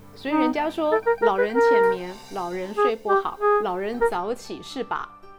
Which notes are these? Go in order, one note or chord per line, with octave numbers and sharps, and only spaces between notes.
D#4
A4
A#4
A#4
B4
A#4
G#4
G4
G#4
A#4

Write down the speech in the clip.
所以人家说老人浅眠，老人睡不好，老人早起是吧？